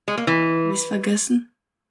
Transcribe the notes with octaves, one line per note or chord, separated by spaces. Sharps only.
G#3
A#3
E3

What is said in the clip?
Habe ich es vergessen?